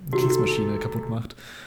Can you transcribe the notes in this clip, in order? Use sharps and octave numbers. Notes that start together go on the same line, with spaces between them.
C3 D#3 F#4 A4